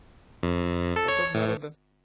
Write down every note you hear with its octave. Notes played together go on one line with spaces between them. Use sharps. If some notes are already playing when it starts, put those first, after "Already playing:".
F2
A4
C#5
A2